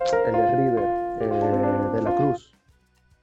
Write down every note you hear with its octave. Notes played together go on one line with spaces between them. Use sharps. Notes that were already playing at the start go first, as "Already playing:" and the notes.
Already playing: C5 F5
A#4
F4
F4
G4
F4
D4
C4
D4
F4